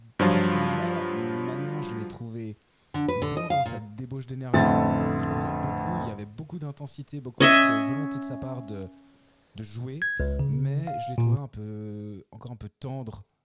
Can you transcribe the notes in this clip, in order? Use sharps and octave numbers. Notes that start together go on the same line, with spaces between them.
G2 F3 F#3 F4
D3
B4
D3
D#5
F5
A#2
A1 F2 D3 A3 A6
C#4 D#5 E5
G#6
C#2
C#3
F5
A#2